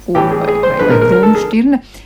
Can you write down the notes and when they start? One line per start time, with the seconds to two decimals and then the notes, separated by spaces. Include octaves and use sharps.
0.14 A2 E3 G3 G4
0.31 G#4
0.48 G#4
0.63 C5
0.79 D3 F3 G#3 B4
0.90 A#4
1.01 A#4
1.12 A#4
1.23 A4
1.35 G#4